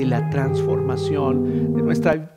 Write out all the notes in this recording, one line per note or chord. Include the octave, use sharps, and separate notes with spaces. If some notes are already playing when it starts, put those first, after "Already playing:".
Already playing: D#3 G#4
G#4
G2
G4
G2 G#4
G4
G2
B3
D#3 A#3
A#3
G2